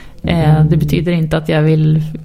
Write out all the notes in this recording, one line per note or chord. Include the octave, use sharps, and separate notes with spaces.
D#2
C#2 D3